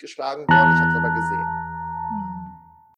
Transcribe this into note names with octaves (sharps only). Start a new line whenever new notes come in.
E2 A5 A#5 F#6